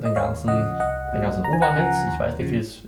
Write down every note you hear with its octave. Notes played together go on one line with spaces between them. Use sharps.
D#5
D#2 C#5 F5
C#3 F3 D#5 F#5
C2 D#5 F#5
A#2 F#3
C#2 A#5
G#5
F#5 A#5
C#3 F3
D#2
C#3 F3